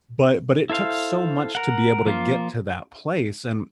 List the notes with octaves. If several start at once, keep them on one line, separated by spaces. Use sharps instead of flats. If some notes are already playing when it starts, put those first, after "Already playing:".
E4 A4 C5 F5
A#4 F#5
F3 A#3 F4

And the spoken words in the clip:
but but it took so much to be able to get to that place and